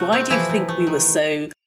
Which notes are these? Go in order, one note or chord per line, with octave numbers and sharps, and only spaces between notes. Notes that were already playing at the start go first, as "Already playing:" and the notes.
Already playing: C3 A3 F#4
C4
E3 F3 E4
C3
A3
D#3